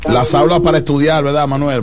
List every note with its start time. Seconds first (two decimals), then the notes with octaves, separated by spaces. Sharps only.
0.10 G4
0.20 A#4
0.31 F4